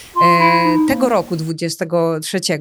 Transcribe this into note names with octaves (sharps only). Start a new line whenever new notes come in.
F4
E4
D#4
A#3